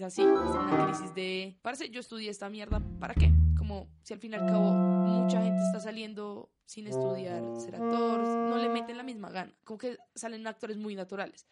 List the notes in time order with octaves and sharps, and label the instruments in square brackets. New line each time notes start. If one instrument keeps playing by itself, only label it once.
[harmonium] C#4 E4 G5 [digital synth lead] G4
[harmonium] D#2 F3 B4 [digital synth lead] E6
[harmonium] D4 [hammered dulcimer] F#4 C6
[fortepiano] D#3 [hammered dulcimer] F#4 E5
[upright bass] F3
D#2
[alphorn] F3 [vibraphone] F#3 [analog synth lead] E5
[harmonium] C3
A#2
A#3